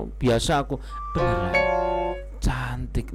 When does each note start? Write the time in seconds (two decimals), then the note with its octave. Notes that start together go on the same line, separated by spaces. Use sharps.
0.89 D6
1.18 F3 F4 F#4
1.54 C#5 D5 F5 A5 C#7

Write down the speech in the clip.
biasa aku. Beneran cantik